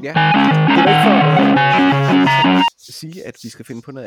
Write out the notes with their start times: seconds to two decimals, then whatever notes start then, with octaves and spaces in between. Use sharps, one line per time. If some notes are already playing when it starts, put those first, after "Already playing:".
0.16 D#3 G#5
0.34 G#3 C#4
0.51 D#3
0.68 G#3 C#4 A#5
0.78 G#5
0.86 D#3 F#5
1.03 G#3 C#4
1.21 D#3
1.39 G#3 C#4
1.56 C#3 G#5
1.73 F#3
1.78 C#4
1.92 C#3
2.09 F#3 C#4
2.26 C#3 A#5
2.44 F#3 C#4